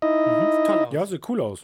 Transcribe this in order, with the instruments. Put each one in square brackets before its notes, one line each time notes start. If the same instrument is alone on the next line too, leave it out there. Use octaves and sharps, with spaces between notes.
[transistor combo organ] D#4 E4 D#5